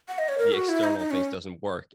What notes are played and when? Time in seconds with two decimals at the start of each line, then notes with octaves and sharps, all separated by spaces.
0.08 F#5
0.18 D#5
0.29 C#5
0.38 A#4
0.53 F#4
0.69 E4
0.84 D#4
0.99 D#4
1.11 C#4